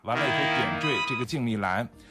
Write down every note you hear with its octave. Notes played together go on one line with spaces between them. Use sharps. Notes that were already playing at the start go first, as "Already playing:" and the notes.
D#3 A#3 E4
B5 D#6